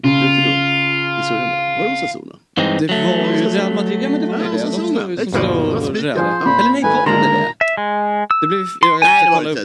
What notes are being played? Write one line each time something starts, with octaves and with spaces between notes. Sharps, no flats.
C#3 F4
G2 E3 G#3 C4 D#4
F#3 A3
G1 D#2 B2 F3 D5
F3 G#4 C5
A#2 B5
G#1 A3 B4 G#5
G#1 D3 G#3 A#3 A#4 A#5 C6
E5
G#3
E6
C6
G#5